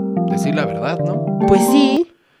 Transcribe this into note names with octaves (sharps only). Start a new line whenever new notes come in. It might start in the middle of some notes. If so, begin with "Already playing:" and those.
Already playing: G3 A3 C4 G4 A#4
F3
G3
E3
E4 G4 A#4 D5 F5
D3
E3
G3
A3 G4 D5 G5
A#3
C4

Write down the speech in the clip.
decir la verdad, ¿no? Pues sí,